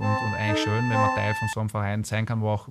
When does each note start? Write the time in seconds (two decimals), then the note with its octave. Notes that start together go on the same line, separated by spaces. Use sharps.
0.01 C4 A5
0.47 D#4 A4
0.93 C4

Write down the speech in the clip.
und, und eigentlich schön, wenn man Teil von so einem Verein sein kann, wo auch